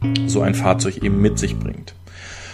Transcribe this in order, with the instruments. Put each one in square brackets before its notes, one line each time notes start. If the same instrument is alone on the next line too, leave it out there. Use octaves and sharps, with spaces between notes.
[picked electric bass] A#2 C#4
A1